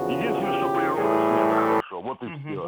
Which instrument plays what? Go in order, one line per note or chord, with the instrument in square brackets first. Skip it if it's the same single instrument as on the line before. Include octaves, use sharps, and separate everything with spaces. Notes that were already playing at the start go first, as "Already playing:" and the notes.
Already playing: [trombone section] E2 C#3 F3 F#4
G4
A2 E3 G3 G#4
A4